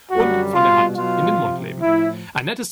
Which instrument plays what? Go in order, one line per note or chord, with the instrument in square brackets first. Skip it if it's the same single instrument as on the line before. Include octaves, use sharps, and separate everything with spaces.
[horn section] F#2 D3 G3 F#4
B2 G3 F4
B2 F#3 F4
C3 F3
A2 F3 E4